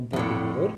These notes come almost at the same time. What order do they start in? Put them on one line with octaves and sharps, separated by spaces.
F2 A2 D3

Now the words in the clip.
og bodyhorror.